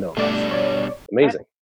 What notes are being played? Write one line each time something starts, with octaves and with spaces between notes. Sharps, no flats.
B2 G3 A3 D4 D5
C#5 D5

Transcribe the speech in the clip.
no less. Amazing.